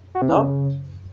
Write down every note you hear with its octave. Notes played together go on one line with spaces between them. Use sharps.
F#4
C3
E3
C#3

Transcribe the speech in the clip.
¿no?